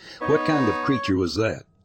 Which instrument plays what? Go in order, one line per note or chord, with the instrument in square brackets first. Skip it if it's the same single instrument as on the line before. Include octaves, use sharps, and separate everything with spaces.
[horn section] B3 D#4 [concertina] C#5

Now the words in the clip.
What kind of creature was that?